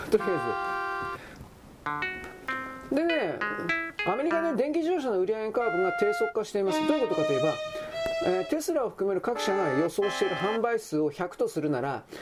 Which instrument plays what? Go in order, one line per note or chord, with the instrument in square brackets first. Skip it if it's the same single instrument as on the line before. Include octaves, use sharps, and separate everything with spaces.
[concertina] F4 G4 F5 G5
[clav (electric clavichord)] D3
F#4
C4
B4
G#3
E4
G#4
G3
[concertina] F5
[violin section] D#4
D#5
E5
[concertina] D4 G#4 A4 D5
C4 D5 E5 G#5 C6